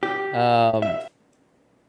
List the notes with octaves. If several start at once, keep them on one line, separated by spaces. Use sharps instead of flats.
G4
E5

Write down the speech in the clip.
um